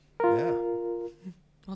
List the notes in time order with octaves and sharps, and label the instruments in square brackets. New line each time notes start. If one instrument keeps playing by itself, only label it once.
[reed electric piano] F4 A#4